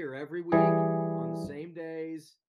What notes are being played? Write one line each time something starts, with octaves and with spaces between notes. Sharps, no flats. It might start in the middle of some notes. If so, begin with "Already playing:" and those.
E3 G3 G#4